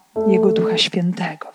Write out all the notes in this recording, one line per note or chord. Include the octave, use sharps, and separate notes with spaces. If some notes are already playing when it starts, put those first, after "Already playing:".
A3
A3